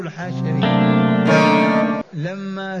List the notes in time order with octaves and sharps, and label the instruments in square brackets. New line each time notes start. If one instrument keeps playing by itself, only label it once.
[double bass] C3 F#3
[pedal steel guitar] A3 A#3 D4
[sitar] D3 D#3 C#4